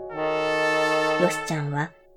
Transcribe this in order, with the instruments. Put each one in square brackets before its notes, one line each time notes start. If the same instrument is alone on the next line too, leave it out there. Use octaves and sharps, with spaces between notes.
[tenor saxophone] D#3 [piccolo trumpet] A4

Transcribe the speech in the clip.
よしちゃんは